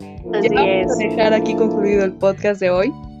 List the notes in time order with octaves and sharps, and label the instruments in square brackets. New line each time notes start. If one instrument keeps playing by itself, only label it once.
[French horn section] F3 A#3 D4 E4 F4 A4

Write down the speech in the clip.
Así ya es. Vamos a dejar aquí concluido el podcast de hoy